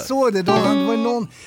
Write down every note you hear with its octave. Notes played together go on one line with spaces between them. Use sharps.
G4
F#3
C#4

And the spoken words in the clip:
såg det, de, det var någon,